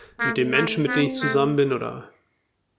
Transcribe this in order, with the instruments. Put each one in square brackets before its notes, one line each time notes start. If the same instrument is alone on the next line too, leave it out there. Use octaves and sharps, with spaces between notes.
[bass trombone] A3 [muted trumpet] A#3
[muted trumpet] A#3
[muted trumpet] B3 [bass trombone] C4
[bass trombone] A3 [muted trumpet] C4